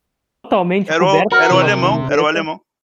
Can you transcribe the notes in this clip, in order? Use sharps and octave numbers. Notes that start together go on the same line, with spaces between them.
F#4 A#4
C3